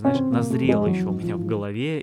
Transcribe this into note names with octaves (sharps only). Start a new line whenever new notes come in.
C#4
C3 C4
A#3
C3
A3
F2
G#3
E3 F#3
G#2
F3
E3